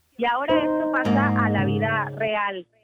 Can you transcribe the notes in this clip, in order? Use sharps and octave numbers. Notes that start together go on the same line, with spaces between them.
D#4 C5
G#2 A#3
C#3